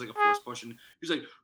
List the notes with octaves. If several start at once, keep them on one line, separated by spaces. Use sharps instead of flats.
G#4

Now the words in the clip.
like a force push, and he's like